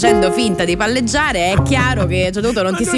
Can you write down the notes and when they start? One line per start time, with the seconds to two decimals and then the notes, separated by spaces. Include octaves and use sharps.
0.03 F4 G#4
1.57 E2 C3 C#4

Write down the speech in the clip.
facendo finta di palleggiare, è chiaro che a un certo punto non ti non si